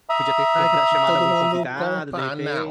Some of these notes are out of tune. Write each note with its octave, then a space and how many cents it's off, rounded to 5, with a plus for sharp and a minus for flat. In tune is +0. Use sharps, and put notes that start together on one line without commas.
E5 +0 A#5 +25 D#6 +10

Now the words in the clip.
Podia ter Ai, que convida- chamado algum convidado, de não.